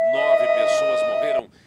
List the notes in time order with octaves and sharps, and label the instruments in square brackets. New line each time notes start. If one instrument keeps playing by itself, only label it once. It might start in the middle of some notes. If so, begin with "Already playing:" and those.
Already playing: [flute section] E5
[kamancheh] D#5
[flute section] E5